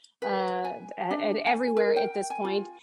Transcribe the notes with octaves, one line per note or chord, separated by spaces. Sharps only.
B4
G#5
D4
G#5
A#4
G5
G#5
F4